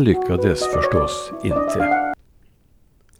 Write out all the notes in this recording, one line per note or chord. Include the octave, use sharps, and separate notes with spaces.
F#4
B4
F#4 D#5
D5
F#4 C#5
D5
C#5
E4
D5
D4 D#5
E5
D4 F5
F#5